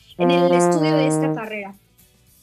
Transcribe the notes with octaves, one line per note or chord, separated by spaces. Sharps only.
F3
F3
D#3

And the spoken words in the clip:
en el estudio de esta carrera.